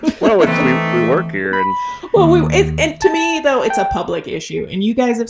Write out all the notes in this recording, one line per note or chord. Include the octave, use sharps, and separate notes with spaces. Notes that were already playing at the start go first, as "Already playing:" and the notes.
E3 A3 C4 D#4
B5
D#2
A5
G5